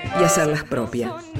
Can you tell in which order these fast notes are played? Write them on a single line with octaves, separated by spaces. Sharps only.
G5 D5 E5 F5